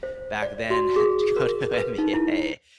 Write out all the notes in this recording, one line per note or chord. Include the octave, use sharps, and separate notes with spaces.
C5
D5
F#4
G#4
A#4
B4
D#4
E4